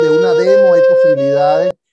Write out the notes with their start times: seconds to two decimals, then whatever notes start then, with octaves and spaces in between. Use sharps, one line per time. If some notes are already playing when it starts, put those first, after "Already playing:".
Already playing: A#4
0.45 C5
1.15 C#5